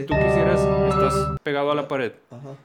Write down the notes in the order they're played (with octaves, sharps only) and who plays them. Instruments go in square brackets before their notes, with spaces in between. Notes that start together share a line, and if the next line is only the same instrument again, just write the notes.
[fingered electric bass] D2 C3 [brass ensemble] F#3 [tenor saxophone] G3 [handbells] D#5 A5
[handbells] E6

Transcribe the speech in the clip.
si tú quisieras, estás pegado a la pared Ajá.